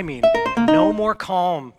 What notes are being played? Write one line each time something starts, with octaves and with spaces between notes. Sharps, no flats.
E5
A#4
C5
A#3
D#4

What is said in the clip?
mean, no more calm,